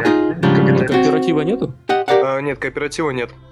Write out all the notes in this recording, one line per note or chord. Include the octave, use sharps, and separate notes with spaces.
D#4 F4 G#4
G#2 C#3 F3 G3 D4
C4 F#4
G4 D#5 F#5
G4 G#4 A#4 D5 F5 F#5